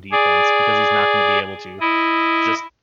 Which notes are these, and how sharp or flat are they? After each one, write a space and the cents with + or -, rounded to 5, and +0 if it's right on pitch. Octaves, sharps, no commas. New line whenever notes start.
G#4 +0 D5 +0
E4 +0 D#5 +0